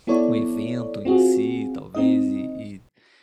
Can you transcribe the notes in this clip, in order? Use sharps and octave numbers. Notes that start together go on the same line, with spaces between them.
B3 E4 A4 C#5 D5
C4 F4 F#4 G#4
C4 D#4 D#5